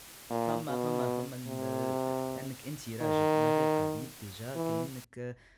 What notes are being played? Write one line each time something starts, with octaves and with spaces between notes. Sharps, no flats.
A#2
B2
C3
D#3
E3